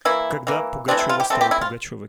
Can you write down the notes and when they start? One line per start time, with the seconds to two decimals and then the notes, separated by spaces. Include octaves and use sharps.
0.05 E3 A#3 E4
0.47 E3 A#3
0.88 E3 A3 C4 D4
0.99 E4
1.09 F4
1.20 G4
1.30 E3 A3 C4 A4
1.41 G4
1.51 E4
1.61 F4